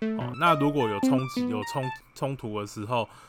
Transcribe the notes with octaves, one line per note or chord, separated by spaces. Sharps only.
A3
B2
E6
D#5
A5
C4
D6
B3
A#5
A5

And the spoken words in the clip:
哦。那如果有冲击、有冲冲突的时候